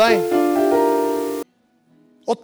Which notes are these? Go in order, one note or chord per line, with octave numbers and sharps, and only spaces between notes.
F4 A4
D4 F4
E4 G4
G4 A#4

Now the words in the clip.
deg. Og